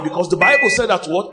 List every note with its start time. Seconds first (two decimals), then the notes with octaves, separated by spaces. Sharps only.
0.42 B6 D#7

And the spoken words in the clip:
Because the Bible said that what?